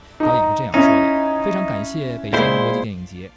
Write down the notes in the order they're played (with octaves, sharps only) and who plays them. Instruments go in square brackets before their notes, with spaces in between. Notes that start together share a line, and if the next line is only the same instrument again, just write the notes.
[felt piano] D#4 A#5
[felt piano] C#4 E4 [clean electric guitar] D#4
[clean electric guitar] A#2 E4 C5 [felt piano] G#3